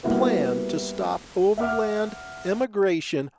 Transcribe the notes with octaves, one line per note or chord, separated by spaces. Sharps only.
G3 A#3 B3 E4 F#4 B4
E5 F#5 D6 F6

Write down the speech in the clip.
plan to stop overland emigration